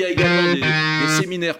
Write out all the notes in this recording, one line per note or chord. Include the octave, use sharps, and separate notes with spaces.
D#3
F3
D#3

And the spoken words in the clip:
y a également des, séminaires